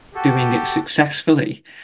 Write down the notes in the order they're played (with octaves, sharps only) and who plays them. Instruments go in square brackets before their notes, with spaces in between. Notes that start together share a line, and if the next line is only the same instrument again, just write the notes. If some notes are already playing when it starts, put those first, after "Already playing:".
[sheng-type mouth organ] F#4 A4 [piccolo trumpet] G4